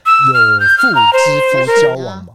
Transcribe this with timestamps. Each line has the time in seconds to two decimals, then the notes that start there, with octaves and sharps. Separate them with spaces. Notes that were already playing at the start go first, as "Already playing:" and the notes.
0.06 E6
0.34 F6
0.60 G6
0.78 F6
0.95 A#5
1.13 C5
1.67 A#4